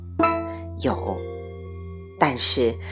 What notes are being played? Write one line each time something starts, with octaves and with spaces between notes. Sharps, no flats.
E4 E6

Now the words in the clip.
有，但是